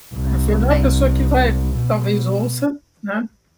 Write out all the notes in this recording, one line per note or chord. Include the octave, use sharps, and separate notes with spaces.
C2
B2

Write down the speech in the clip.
Ah, não fui eu, não. É uma pessoa que vai, talvez ouça, né?